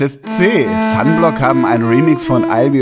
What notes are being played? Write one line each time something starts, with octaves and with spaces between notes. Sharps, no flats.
A3
A3
A3
E4
F4
E4